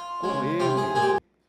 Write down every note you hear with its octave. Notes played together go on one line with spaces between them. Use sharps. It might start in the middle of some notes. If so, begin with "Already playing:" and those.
Already playing: F4
C#3 G#3
C3 G3 F4
G#4
A#2 G#3 G#4
G4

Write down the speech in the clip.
com ele.